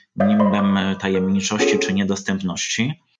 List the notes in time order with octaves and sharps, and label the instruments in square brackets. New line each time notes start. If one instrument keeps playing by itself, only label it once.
[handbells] C#5 D5 E5 F5 D#6 G6
C5 D5 D#5 B5 C6
D6
A#4
B3 C#4 F4 G#4 A4 C#5